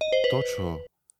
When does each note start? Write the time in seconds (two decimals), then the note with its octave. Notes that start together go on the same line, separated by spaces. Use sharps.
0.01 D#5
0.12 C5
0.24 B4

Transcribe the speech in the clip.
to, čo